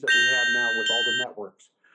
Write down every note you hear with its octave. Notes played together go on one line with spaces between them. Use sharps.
G6 A#6 F7 G7
G7